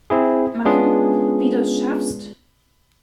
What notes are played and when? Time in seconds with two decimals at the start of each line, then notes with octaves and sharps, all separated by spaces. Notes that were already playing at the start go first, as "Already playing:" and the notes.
0.10 C4 E4 G#4
0.65 G#3 B3 C#4 D4 F4 G#4